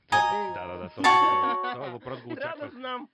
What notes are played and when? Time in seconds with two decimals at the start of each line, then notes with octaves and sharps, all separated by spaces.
0.12 D#5 G#5 A#5
1.04 F#4 C#5 A5